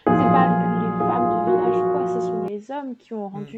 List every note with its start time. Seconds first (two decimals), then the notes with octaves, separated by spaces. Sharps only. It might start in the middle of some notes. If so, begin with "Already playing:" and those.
0.06 A#1 A#2 F#3 F4 G#4
1.00 F4 G#4
1.47 F#4 A#4